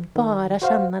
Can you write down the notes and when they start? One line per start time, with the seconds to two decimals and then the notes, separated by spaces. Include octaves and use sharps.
0.16 D#3
0.62 F#4 C5 F5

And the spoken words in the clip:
bara känna